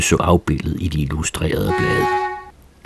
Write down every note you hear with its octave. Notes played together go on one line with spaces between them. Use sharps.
F#4 G#5